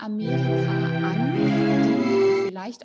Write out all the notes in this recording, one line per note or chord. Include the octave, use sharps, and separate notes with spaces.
C3 E3 G5
C#3 G#3 C#4 E4 F5 C7
A#2 G4 B5 E6 C7 C#7